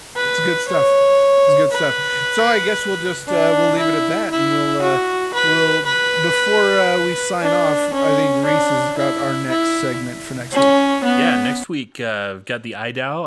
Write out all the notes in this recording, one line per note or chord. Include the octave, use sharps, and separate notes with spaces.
B4
C#5
B4
D4
E4
E4
F#4
B4
B4
D4
C#4
D4
E4
E4
C#4
B3